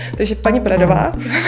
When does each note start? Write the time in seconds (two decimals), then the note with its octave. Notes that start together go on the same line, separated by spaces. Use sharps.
0.45 G#3
0.77 F3
0.87 D#3